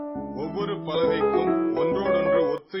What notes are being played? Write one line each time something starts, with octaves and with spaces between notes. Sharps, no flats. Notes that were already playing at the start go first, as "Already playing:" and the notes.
Already playing: D4
C#2
E3
B4
C#2 A4
G#4
F#4
F#3 E4
B4
C#2
C#5
C#5
B4